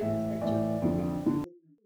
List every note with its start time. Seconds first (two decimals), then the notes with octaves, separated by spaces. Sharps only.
0.01 A2 E3 E5
0.42 A2 E3 D5
0.82 F2 D3
1.26 D3